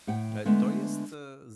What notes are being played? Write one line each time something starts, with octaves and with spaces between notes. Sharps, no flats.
A2 F#5 G5
D3 G#3 A3 B3